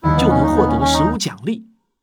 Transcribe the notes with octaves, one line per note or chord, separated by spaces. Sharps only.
D#2 D#3 G3 E4
B3
C#4
D#4
B3
C#4
C#4
D#4